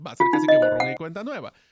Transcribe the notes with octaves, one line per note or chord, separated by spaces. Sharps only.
F4
D#4
D#5
C5
F#5